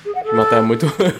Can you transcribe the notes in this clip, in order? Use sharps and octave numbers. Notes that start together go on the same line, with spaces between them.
G#4
F#5
A4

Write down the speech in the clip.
Que matar é muito,